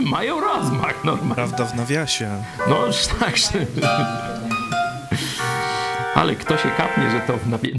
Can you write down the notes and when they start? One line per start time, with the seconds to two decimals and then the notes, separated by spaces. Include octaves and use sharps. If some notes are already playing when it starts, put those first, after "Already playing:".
0.41 E4 G4
1.53 F#5
2.59 B4 D5 C6
3.82 D5 F5 G5 D#6
4.51 D#6
4.72 F5
5.39 G4 A#4 F#5 C#6 A6
6.46 A4 A#4 C5 E5 F5 G5